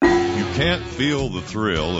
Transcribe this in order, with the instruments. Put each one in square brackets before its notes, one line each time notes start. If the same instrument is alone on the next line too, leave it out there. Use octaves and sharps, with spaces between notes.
[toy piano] C#4 F4 F#5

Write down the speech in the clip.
You can't feel the thrill